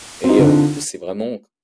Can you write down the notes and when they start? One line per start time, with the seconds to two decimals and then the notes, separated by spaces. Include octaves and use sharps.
0.24 C4
0.29 D#4
0.34 F4
0.39 D3
0.44 D4